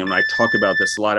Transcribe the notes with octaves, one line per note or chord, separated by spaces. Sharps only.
A6